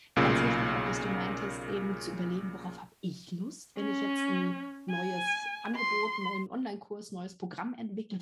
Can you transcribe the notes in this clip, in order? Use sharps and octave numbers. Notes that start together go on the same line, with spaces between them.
B1 A#2 C#3
C#4
G#5
C6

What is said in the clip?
ganz wichtig auch, dass du meintest, eben zu überlegen, worauf habe ich Lust, wenn ich jetzt ein neues Angebot, einen neuen Online-Kurs, neues Programm entwickle.